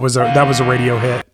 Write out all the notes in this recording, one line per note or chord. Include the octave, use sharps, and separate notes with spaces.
D#2 D#3 A#3 D#4 F#4 F5
G#2 D#3 F#3 A#3 F4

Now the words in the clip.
was a that was a radio hit.